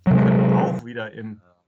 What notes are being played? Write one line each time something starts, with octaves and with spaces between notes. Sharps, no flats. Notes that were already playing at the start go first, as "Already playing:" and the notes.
C3 F#3 G#3